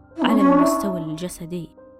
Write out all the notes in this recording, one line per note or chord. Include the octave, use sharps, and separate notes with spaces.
E4
B3
C#4
C#4
D4
E4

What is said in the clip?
على المستوى الجسدي.